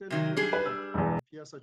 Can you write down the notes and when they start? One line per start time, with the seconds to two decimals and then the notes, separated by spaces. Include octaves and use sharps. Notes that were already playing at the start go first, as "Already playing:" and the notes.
0.10 C3 D#3 F#3
0.37 G3 D4 G#4
0.53 B4
0.66 E6
0.94 E1 E2